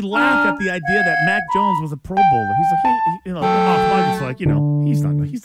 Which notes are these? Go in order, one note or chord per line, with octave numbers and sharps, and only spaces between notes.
D4 G#5 A#5 F6
G#6
F5 F#5 G#6
A#5 B5
G5
A5
F#3 A3 A4 G5
D3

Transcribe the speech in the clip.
laughed at the idea that Mac Jones was a Pro Bowler. He's like, he, he- you know, off mic, it's like, you know, he's not he's